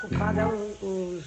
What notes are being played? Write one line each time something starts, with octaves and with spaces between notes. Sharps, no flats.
F1 F2 C3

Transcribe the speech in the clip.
culpado é os